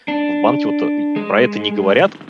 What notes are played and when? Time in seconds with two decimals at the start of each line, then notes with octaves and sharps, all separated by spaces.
0.08 D4
1.16 G#3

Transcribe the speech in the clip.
в банке вот э, про это не говорят